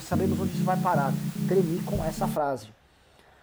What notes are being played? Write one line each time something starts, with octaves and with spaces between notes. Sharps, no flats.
F#2 D3 G3 A#3 D#4
D3 F3 G#3
D3 F3 G#3
D3 F3 G#3
D3 F3 G#3
D3 F#3 A3